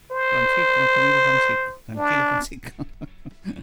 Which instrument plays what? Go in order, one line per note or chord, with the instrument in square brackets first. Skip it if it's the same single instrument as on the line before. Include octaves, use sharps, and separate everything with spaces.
[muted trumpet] C5
D4